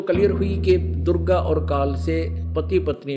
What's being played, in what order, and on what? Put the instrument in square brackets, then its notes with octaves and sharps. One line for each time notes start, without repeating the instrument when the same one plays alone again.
[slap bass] E2 A#3